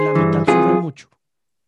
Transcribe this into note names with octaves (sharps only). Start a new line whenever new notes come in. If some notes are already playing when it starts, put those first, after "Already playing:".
Already playing: G#4 C5
G2 E3
C2 C3 E3 F4 G#4